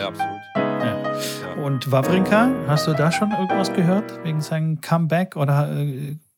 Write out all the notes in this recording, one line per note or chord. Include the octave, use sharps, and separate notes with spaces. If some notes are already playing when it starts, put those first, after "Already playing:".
Already playing: G#2 E3
G5
C#3 G#3 B3 D#4 E5
D#5
D#5
E2 B2 A#3 D#4 C#5
C#5
D#5
E5
G5
G#5
B2 G3 A#3 E4 G5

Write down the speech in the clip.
Ja, absolut. Ja. ja. Und Wawrinka, hast du da schon irgendwas gehört wegen seinem Comeback oder äh,